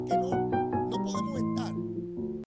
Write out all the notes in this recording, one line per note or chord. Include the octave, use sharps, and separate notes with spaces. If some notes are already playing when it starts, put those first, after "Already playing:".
Already playing: B1
F#3 F5
B1 F#5
B1 G5
B1 G#5
G3 A#5
A1 C6
A1
A2
F3
F3
D2